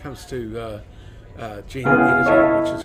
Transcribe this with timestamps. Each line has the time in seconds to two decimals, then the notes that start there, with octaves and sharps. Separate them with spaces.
1.85 C#3 B3 C#4 E4 G#4 F5
2.26 E4 A4 C#5 D#5